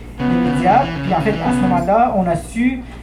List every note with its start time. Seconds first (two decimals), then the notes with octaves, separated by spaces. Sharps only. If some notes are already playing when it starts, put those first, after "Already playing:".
0.19 C#3 B3
0.32 E3
0.45 C#3
0.58 E3
0.70 C#3
0.83 E3
0.95 C#3
1.07 E3
1.20 C#3
1.33 E3
1.42 C#3 B3